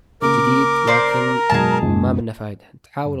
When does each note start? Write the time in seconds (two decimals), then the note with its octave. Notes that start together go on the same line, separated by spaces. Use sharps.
0.22 C#3 A#3 A#4 D6
0.87 C5 D5
1.10 A#5
1.50 G#2 B2 F#3 G#4 A5
1.82 F#1 C#2 G#2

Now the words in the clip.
جديد لكن ما منه فائده تحاول.